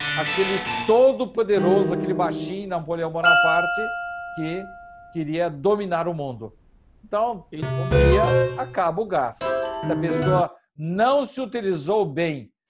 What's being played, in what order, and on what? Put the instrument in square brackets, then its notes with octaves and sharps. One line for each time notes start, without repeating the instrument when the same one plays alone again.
[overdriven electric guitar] D3
B3 A4
A#2 A5
[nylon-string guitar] D#3 E3 G3 D#4 F#4 G4
[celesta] F5 F6 E7 F#7
[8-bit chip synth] C3
C#2 C#3 B4
C6
B2 C5
[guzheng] E4 G4 [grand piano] C5
[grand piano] A5 F#7
[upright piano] D#3
[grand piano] B3 E4 B4
[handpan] D3 E3 [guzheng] F#5 [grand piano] E6